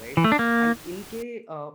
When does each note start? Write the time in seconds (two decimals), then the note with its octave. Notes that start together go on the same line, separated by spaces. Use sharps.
0.17 E3
0.24 A3
0.32 D4
0.39 A#3